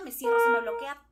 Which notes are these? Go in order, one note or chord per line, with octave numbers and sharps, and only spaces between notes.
A#4